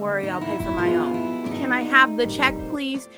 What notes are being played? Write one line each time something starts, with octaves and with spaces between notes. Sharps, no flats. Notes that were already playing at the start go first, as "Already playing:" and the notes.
Already playing: D3 G#3 C4
D#4
E4
E4
B2 G#3 B3 F4
E4
D4
D#4
A#2 G3 C4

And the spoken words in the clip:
worry, I'll pay for my own. Can I have the check, please?